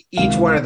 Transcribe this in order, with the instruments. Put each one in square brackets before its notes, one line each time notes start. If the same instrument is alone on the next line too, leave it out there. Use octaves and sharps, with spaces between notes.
[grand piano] C#2 C3 D#3 F5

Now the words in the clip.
each one of